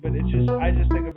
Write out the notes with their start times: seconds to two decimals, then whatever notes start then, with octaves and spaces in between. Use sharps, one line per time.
0.05 B1
0.20 B1
0.34 B2
0.48 B3
0.62 B1
0.76 B1
0.91 E4